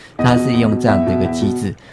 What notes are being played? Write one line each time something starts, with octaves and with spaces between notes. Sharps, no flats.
E2 D#5
B2
E2
B2
E2 E5
B2
E2
B2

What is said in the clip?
它是用这样的一个机制，